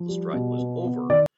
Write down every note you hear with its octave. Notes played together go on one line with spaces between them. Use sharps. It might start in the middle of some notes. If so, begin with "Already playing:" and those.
Already playing: F3
G3
B2
B3
B3
D#3 D5